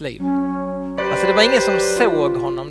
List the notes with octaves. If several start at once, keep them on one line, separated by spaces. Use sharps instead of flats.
F#3 C#4
G4 B4 C5 D5
F4